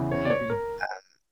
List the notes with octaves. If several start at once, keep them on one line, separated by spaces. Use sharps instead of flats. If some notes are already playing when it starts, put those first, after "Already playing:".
Already playing: E2 C#3 E3
C#5
D5
C#5
A#4